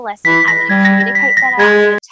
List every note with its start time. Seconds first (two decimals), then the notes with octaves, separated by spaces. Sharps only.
0.25 E3 B6
0.48 A#6
0.69 G3 G#6
0.85 A#6
1.00 A#6
1.15 B6
1.37 A#6
1.59 G#3 G#6